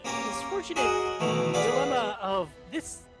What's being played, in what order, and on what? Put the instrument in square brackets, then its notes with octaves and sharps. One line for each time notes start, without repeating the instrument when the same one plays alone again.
[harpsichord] A#3 C#4 G4 A#4 C#5
F#4 G#4 A#4 D#5 F#5 G#5
B2 D#3 E3 A3
B3 G#4 B4 D5 F5 F#5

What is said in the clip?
misfortunate dilemma of this